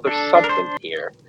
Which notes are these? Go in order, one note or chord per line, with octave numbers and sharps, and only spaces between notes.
D4 A4
D4
A#4
C5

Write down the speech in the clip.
there's something here.